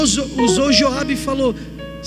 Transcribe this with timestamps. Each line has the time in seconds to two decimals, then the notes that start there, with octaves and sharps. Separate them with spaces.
0.38 A#4
0.48 F#4
0.57 C#5
0.66 D#5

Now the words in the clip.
usou Joabe e falou: